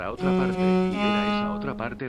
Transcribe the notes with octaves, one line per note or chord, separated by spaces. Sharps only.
F#3
F#3
G#3